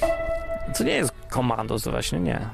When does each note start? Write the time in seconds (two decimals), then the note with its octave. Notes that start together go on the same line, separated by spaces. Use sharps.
0.02 E5